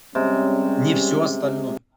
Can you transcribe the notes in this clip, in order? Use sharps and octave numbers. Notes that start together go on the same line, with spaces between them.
C3 G3 G#3 C4 C#4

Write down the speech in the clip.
не все остальное.